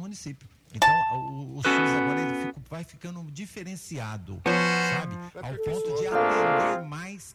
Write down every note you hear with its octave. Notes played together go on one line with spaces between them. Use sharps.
A5
B3 C#4 F#4 A4 B4
F3 B3 C#4 F#4 C5 C#5
A4
A3 A#3 C4 D4 F4 G#4 F5 F6